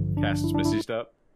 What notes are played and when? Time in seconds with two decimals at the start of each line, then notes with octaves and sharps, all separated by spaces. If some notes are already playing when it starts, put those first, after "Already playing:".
Already playing: A1 G2 D3 F3
0.17 D4
0.44 E4
0.54 D4
0.65 E4